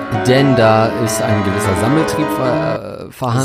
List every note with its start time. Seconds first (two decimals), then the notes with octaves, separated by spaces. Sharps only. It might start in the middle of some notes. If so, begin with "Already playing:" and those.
Already playing: A2 F#3 A3 C#4 D#5 F#5
0.14 F#3 F#5
0.37 A3 E5
0.61 G#3
0.84 D#4
1.06 A2
1.29 A2 D#5
1.53 G#3
1.64 A4
1.76 D#4
1.90 C#5
1.99 G#3 B4
2.22 D#4 D#5
2.45 D#3 E5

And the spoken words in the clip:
Denn da ist ein gewisser Sammeltrieb ver, äh, vorhanden.